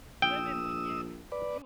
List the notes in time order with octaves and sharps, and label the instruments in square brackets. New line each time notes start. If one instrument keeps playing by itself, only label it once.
[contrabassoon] A#1 [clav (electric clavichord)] G5 [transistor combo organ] D#6 E6
[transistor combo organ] B4 D5